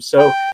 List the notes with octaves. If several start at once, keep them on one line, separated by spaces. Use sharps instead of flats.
G5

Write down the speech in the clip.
So